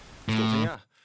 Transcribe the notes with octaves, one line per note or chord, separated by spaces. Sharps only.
A2